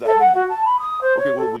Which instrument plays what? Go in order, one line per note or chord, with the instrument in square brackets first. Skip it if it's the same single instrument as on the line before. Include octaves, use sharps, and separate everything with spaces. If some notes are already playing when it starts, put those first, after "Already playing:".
[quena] A4
F#5
F#4
A5
B5
D#6
C5
C#5
A4